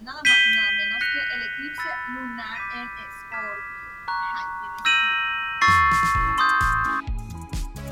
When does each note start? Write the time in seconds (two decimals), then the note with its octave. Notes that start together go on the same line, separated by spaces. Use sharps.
0.25 G6 B6 D#7 G7
1.01 F#6 A#6 C#7 F7
1.78 B5 E6 A6 C#7
2.55 D6 G6 B6 D#7
3.32 D6 F6 G#6 B6 E7
4.08 A#5 C#6 F#6
4.85 E6 G6 A#6 D#7 F#7
5.61 C#6 E6 A6 C7
6.38 C6 D#6 G6